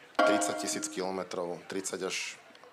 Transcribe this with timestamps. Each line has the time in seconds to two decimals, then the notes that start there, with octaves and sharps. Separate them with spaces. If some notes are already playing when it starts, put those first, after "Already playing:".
0.19 D#4 C5 F5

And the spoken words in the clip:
30 tisíc kilometrov, 30 až